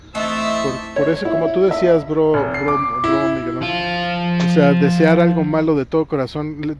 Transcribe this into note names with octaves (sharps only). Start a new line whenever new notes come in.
E3 A3 C4 D#4 E5 A5
C#5
E4
E5
F1
C7
D6
E4
F3 F4